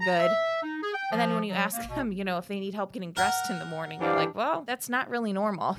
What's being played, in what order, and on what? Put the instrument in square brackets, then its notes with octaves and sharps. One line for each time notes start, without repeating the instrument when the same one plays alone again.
[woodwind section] A#5
E5
D#4
G#4
G5
F3
F#3
A#3
B2
[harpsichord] A#4 F#5
[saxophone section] E3 D4 G4 [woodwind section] C5 D5 F5